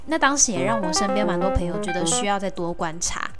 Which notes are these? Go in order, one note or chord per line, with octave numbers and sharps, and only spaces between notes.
C3
C#5
D#4
G4
C4
F3
C4
F3
G#3
G5
E3
B3